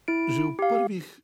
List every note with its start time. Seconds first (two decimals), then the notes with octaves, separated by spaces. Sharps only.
0.08 E4 D7
0.59 G4 F5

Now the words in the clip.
Že v, prvih,